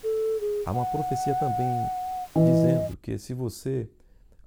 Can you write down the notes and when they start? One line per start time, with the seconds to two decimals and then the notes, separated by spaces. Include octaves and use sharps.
0.04 A4
0.41 G#4
0.74 F#5
2.36 E3 D#5